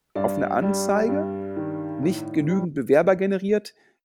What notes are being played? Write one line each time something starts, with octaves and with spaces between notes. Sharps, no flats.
G2 D5
G3
G2
D#3
A2
G3